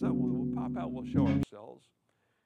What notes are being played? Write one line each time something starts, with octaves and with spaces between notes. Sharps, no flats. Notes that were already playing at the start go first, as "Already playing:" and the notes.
Already playing: D2 C#3 F#3 B3
F2 C#3 G#3